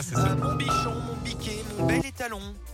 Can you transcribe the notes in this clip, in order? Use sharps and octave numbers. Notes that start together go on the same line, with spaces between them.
E1 D#2 D3 E6
D#6
E6
C3 E3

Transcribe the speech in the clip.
Euh, mon bichon, mon biquet, mon bel étalon.